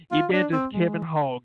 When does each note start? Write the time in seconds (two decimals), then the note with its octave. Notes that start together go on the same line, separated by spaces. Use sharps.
0.12 F4
0.33 D4
0.53 C4
0.73 G#3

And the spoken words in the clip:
Evangelist Kevin Hall,